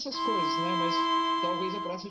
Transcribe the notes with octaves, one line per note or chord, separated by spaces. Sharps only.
E4 C6